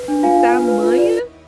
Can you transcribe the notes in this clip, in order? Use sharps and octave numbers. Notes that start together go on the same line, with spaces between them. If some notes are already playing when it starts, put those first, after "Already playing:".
Already playing: B4
D4
F4 F5 G#5
F4
B4
B4
F4
D5